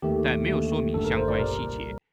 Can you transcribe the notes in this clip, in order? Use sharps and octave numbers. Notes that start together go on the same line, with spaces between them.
D#2 D#3 A3 G4
D#2 D3 A3
G1 F#2 D3 A3 A4
A#4
C5
D5
C2 A#2 G3 A#4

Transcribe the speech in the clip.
但没有说明相关细节。